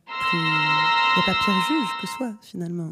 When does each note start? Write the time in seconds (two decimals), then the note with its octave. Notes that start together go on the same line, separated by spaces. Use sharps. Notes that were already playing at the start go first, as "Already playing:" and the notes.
0.11 A#5 C6 E6 F6 A#6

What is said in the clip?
plus. Il n'y a pas pire juge que soi, finalement.